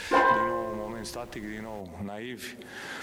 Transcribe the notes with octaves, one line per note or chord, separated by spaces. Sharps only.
F4 C5 F#5 B5